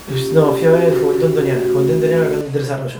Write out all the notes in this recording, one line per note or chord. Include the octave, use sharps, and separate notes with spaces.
A#3 C#4 F4 G4
G4
G4
F#4
F#4
A3 C#4 F#4
F#4